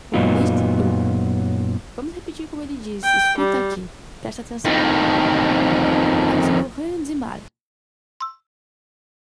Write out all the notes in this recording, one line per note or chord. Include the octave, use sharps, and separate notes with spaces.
F#2 A#2 F#3 B3 D#4 F4
G5
G3
F2 D#3